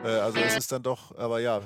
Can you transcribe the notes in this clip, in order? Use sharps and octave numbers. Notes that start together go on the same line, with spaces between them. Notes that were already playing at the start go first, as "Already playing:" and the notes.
Already playing: A2 F#3 B3
E3 G#3 A3 C#4 E4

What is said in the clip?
Äh, also es ist dann doch, aber ja.